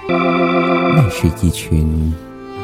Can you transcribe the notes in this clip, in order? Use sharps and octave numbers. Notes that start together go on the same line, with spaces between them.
F3 C4 F4 E5 D6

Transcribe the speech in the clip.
那是一群